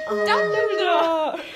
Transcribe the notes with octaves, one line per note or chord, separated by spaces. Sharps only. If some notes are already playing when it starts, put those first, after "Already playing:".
Already playing: D#5
G#4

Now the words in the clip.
Oh. Dumbledore.